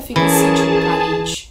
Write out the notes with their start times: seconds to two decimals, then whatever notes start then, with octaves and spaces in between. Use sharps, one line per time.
0.16 E3 C#4 G#4 A#4 A5